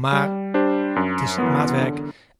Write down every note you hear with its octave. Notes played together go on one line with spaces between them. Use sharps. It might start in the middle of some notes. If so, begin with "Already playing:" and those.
G3
D4 G4 C5
F#2
E3 B3
D3